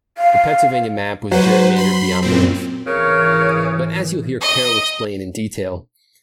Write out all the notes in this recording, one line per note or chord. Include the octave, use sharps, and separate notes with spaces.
F5
F#3 B4 C5
B5 C6
F#2 A#2 C4
G#1 C#3 E3 A#4 C#5
D#5